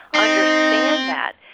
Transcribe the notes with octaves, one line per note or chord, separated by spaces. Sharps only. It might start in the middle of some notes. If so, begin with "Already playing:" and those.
C4 D#4